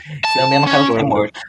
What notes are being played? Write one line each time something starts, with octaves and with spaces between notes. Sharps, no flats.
A5
C#4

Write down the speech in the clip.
Também não quero ser morto.